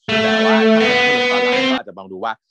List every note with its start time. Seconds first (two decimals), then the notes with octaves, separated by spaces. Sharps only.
0.09 A3
0.80 B3
1.52 C4